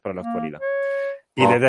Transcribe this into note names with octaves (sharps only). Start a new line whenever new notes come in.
A#3
C#5
G2 A#2 A#5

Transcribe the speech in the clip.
para la actualidad. Y desde